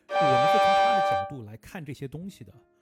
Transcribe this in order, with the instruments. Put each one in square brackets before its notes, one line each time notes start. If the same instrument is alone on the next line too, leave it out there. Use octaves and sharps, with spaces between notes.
[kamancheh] D5 G5